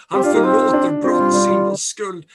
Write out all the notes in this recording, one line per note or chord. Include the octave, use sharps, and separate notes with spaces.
C4 G4
D4 F4
A#3 D#4
C4
D4
C4 F4
G3
G3
G3